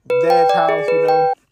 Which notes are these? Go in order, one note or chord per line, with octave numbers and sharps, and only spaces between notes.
B4
G5
D5
G#4
B4
G5